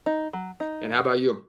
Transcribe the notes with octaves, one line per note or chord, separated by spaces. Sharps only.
D#4
F#3
D#4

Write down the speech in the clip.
And how about you?